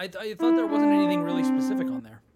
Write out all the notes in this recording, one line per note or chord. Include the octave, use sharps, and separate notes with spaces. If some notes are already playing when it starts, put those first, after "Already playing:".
E4
D4
C4